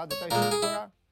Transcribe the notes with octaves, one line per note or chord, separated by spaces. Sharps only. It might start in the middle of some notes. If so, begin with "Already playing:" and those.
C#5
A#2 G#3 A#4
A#4
G#4
E4